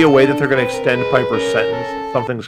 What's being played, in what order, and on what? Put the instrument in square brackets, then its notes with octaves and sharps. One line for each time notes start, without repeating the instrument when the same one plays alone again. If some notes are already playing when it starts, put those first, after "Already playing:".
Already playing: [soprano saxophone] A4
[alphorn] D4
[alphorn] C4 [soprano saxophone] B4
[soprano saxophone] A#4
[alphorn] G#3 [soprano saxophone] B4
[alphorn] C#4 [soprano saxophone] A#4
[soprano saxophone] A4